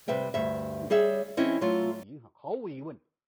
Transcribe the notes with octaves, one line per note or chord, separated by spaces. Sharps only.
C3 G3 B4 E5 G5
D2 G2 E5
G3 G#4 C#5 E5
E3 C4 C#4 E4 D#5
F#3 A3 F4